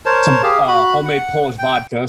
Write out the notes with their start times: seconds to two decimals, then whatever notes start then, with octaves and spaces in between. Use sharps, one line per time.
0.06 A#4 C5 C#5 A5
0.43 G4 G#4 F5
0.68 F#4 B5
1.05 F#5
1.58 G5